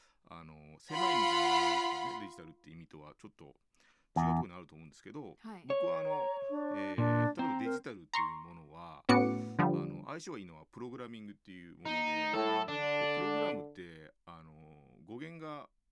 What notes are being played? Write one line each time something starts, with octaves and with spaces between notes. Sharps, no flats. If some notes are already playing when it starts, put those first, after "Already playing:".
F4 F#5 B5 C6
E2
C#5
A#5
D4
A#2 D4
C4 A#5
A#4
A#5 C6 C#6
A2 B3 C#4 F#4 D6 C#7
D3 F3 G3
D#4
A2 A4
D3 D4